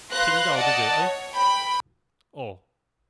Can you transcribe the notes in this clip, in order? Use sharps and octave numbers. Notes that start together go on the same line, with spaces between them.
B4 F5 C6 F#6 A#6
D5 D#5 F#5 A5
C#5
G5 B5